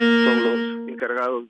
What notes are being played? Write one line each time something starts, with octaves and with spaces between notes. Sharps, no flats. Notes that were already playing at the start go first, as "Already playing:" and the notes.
Already playing: A#3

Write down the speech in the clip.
son los encargados